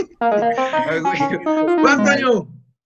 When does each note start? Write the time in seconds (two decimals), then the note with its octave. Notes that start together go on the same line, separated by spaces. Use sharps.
0.21 A#3
0.31 G#3
0.42 A#3
0.58 C4
0.73 D#4
1.05 C#4
1.20 C#4
1.46 D#4
1.57 D#4
1.67 F4
1.78 D#4
1.88 C#4
1.98 G#3